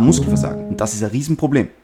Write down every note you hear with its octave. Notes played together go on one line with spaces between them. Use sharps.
E2
C#3
G#3